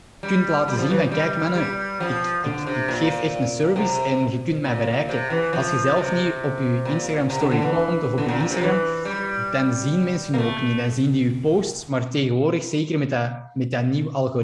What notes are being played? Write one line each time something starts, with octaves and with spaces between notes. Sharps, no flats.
G3
G3
F3
E3
F3
G3
G3
F3
D3
C3
A#2
C3
A#2
C3
E3
F3
C3
A#2
C3
D3
D3
E3
D3
A#2
A#2
C3
E3
G3
A#3
A3